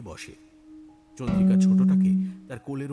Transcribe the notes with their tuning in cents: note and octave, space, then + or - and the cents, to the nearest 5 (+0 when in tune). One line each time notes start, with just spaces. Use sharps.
F#3 +35